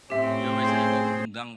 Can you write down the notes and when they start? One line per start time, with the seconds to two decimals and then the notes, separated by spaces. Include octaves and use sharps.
0.10 A2 C4 C#4 G4 E5
0.62 G#4 C5 C6